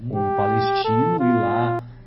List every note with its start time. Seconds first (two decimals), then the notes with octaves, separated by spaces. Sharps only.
0.16 G4
0.85 A4
1.20 F4